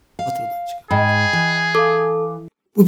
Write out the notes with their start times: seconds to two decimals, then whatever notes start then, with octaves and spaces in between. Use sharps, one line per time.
0.19 F5
0.91 G#2 G#4 D#5 G5 B5
1.33 E3
1.75 A4 F5 D6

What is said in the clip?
hatırdan çıkartmayalım. Bu